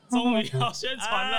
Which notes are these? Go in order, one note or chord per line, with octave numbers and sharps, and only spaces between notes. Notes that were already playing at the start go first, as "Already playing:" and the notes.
B3
B3
A3
C3